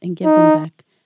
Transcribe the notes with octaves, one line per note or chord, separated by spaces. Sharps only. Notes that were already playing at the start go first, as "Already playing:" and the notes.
D#4